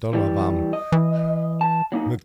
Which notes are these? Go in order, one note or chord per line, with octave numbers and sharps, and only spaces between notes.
E3 G3
D#5
E3
A5
F#3 A#3 D#4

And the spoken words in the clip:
doch mal warm. Mit,